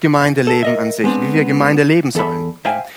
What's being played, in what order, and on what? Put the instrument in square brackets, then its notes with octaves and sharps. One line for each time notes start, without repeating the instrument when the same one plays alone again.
[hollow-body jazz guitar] A4
A#4 D#5 E5
G#3 B3 C4 D4
E2 A4 E5 B5
C5 E5 F5 G5 G#5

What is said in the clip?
Gemeindeleben an sich, wie wir Gemeinde leben sollen, ja?